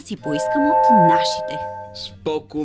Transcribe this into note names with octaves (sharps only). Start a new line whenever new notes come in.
C5 D#5 A5 G6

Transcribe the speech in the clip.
си поискам от нашите. Споко,